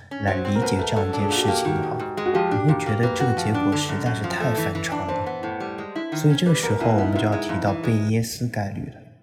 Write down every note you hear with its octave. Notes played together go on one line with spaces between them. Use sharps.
C#4
F#3 C5
C4
A#4
B2 B4
A3
F#3 A4
D4
G#4
A#2
F#4
A#3 G4
D#3 F#4
G#2
G#2
G#3
F#4
F3 G4
D4
A#2
A#3
A#3 B4
F#4
F3
D4
D3
F#2
F#2
F3
A3
E3
E3
D4
E3 C5
B3
A2
G3
G#3
E4
D#3
C#4
G3 B4
B2 A#4
B2 E4
B3 D#4
C3 E4
G#3
F2
E3
G#3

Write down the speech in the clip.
来理解这样一件事情的话，你会觉得这个结果实在是太反常了。所以这个时候，我们就要提到贝耶斯概率了。